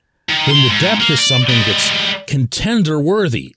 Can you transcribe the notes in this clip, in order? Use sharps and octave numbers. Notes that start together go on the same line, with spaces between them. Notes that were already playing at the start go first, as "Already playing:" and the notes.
D#3
C3 C6
G#2
A#3
D5
G3 G#3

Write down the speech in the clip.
then the depth is something that's contender worthy.